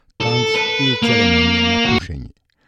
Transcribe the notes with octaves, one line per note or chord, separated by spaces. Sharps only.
A4
B4
A#3
F#4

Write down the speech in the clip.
танц или церемонија на пушење.